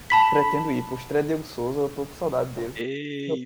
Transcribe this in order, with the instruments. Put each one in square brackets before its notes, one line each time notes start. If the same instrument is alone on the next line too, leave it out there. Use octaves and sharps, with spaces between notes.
[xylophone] A5 B5 B6